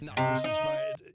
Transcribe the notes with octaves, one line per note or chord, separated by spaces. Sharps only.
C3 D#5
D#4